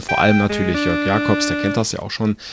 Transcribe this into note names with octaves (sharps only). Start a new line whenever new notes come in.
G5
G#3
D4